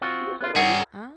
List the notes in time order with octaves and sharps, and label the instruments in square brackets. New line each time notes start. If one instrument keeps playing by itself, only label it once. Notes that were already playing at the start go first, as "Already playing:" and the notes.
[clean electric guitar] C4 F4 F#4
B3 F4
[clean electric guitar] G2 G3 C#4 [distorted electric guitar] G#4 A#4 [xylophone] F#5